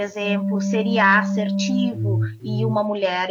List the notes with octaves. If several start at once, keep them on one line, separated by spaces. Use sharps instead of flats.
G3
A2
B2